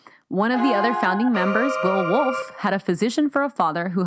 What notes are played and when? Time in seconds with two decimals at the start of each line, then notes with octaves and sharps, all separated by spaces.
0.54 F4 G#4 F#5 G#5
1.35 C5 D#5 D6 F6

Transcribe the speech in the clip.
One of the other founding members, Will Wolfe, had a physician for a father who